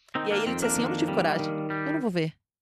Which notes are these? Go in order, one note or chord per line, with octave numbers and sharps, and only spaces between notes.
D#3 C4 D#4
A#3 D4
F2 C4
A#3 D4
D#3
G3
D#3
G3